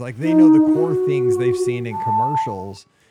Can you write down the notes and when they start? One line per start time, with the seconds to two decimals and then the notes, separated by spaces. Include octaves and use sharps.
0.22 D#4
0.73 F#4
1.92 A5